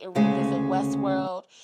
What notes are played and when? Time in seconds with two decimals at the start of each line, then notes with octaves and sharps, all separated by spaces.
0.15 D2 C#3 G#3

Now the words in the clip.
and revisit Westworld